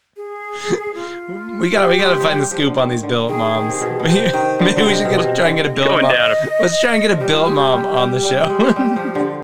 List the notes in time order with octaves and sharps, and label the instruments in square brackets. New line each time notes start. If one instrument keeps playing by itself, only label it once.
[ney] G#4
F4
G4
[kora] G#3
F3 G3
F3
D3
D#3
D3
[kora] D#3 [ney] G#4
[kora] D#3
C3
B2
B2
[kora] C3 [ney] C5
[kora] D#3
D3
D3
[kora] C3 [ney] D#5
[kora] B2
C3
D3
[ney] D#5
[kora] F3
[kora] G3 [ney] G4
[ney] F4
[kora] G#3 [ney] G4
[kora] G3
[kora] G3 [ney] G4
[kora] G3
G#3
G3
F3
D3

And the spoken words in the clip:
we gotta we gotta find the scoop on these billet moms. We, maybe we should get to try and get a billet mom. Down. Let's try and get a billet mom on the show.